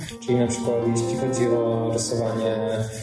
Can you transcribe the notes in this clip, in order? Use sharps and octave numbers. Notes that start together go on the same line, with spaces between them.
A#3
G3
A#3
G3
F4
C4
C4
F4
D#4
D#4
D#4
C3
G#3
A#4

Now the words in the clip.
czyli na przykład jeśli chodzi o rysowanie